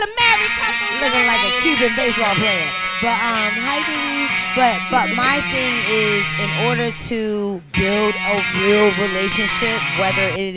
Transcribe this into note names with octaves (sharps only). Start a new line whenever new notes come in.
B3
G#3
A#3
B3
A#3
G#3
F#3
F#3
F#3
G#3
A#3
B3
A#3
F#3
F3
D#3
C#3
D#3
F#3
A#3
G#3
F3
F3
F#3
D#3
C#3
B2
B2